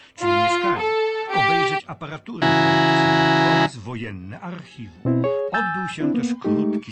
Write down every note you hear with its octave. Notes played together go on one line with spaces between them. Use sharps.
F4
A4
G4
C#3 E3 E4 F#4 G#5 A#5
B2 C4 E4
G#4 C#5
G#5 E6 G6 A6
C4 D4 E4
A#3 B3
G#3 A3 D#4 G4